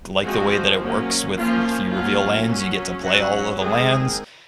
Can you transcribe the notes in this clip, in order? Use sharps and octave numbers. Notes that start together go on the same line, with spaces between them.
F3 G#3 C4 F#4
F#3 A#3 C#4
F3 A#3 C#4 F4
F#3 A#3 C#4 F4
F#3 C#4
F#3 C#4 F#4
D#3 G#3 C4 G#4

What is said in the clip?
like the way that it works with if you reveal lands you get to play all of the lands.